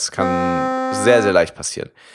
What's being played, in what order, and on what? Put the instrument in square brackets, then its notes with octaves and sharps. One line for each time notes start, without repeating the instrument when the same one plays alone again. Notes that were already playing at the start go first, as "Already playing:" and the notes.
[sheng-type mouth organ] C4